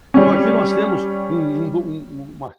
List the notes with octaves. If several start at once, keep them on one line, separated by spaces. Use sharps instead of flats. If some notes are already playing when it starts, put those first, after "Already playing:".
G3 C#4